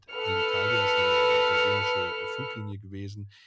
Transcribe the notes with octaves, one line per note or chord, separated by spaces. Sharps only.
A4 B4 F6 C#7